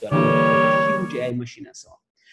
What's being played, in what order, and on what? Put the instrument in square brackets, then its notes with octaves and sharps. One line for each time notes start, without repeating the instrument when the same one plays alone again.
[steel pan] D3 E3 [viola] G3 A#3 [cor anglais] G4 [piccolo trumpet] C#5